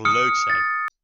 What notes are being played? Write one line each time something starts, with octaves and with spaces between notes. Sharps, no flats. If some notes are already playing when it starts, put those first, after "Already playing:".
D#6 F6 C#7
A6